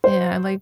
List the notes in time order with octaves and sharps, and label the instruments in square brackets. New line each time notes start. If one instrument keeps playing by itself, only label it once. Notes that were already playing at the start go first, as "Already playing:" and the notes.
[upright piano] C5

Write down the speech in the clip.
Yeah, I like.